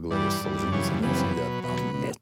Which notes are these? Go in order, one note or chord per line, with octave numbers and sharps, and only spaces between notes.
G2 E3 G3 D5
G2 E3 G3
F#2 C#3 E3 G3 C#5
F#2 C#3 E3 G3 B4
B2 F#3
B2 F#3 B4
B2